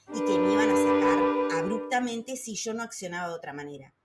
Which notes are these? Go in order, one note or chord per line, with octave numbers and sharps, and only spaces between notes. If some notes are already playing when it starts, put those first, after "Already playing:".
D4 G4 A#4 B4